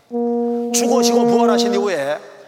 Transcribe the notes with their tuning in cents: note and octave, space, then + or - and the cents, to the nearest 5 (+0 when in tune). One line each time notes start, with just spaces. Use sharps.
A#3 +30
A#3 +25